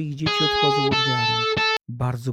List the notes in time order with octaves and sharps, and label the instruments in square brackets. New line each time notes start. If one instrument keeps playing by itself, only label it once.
[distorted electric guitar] G#4
A4
A4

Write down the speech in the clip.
ich dzieci odchodzą od wiary, bardzo